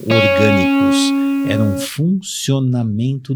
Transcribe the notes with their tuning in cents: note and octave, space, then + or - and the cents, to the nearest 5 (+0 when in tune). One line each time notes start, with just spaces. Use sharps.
C#4 -5